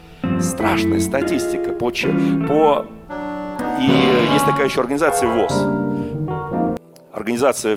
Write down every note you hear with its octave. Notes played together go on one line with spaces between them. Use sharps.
G2 F3 C4
F#2 A3 E4
F4 G#4 D5 D#5
E3 G3 C#4 F4 B4
A3 A4
F#3 D4
B3 D4 D#4
D2 B2 F#3 G#3 A#3 B3 B4
C#4
G#4 B4 F5 G5 A5 C#6
A#4 C5 E5 F5 G#5 B5
C#3 G3 G#3 A#3 D4 A#4
D3 D#3
F#4 A#4
F3 G#3 A#3 C4 D#4